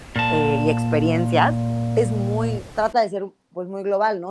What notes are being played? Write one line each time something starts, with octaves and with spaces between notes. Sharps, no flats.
A#2 A5